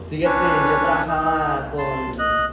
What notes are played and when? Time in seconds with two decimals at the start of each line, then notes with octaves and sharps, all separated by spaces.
0.25 C#4 D4 B4 C#5
1.08 D#4
1.78 A5 C6
2.19 D#5 F#6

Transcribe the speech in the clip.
Fíjate, yo trabajaba con,